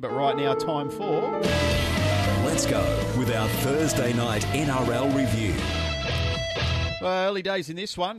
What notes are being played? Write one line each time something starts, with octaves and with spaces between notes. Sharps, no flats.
A#3 G#4
A#3 A4
D#3 A4
D#3
A3
A3
D#3 G#4
G#4
G#3
A4
F3 D5
D3
G#3
C3
D#3 D#5
G3 F5
E3 C5
C#3 C#5
D#3 D5
D#3
G#3
B4
G#3
A#4
A3 A4
C3
G3
F5
E3 E5
A2 D#5
A2
F#3
F#3
F#3 F5
F5
C#3
E5
A3 E5
D#5
B2 E5
A#2 D#5
A#2
D3